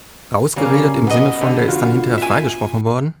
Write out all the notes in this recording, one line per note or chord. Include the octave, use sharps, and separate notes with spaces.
C#3 G3 A#3 C#4
B2 B3 D#5
D3 G4 A4
F4 F#4
E5 G#5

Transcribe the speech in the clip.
Rausgeredet im Sinne von, der ist dann hinterher freigesprochen worden?